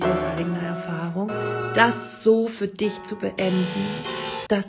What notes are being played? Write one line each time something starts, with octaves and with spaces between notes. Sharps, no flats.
D#2 C#4 D4 F#4 C5 E5
F#3 E4
E5
A#2 G#3 F#4 D#5 E6
F#3 G#5
D#2 B4
A3
A3 F#4 G4 A#4 C5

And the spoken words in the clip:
ich aus eigener Erfahrung, das so für dich zu beenden, dass